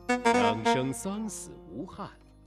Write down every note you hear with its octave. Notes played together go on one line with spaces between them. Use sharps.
B3
A#3
B3
A#3
A#3